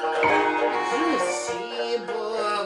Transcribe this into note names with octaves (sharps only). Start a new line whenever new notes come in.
D#4 G#4 A#5 C#7
C4 F#4
D5 F#5